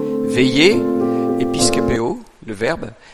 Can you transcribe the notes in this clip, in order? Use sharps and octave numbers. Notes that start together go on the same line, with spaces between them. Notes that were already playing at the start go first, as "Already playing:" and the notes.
Already playing: D3 A3 C4 A4 C5
A#2 A3 C4 F4 A4
G4
G4
A#2 A3 C4 F4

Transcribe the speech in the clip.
Veiller, episcopéo, le verbe,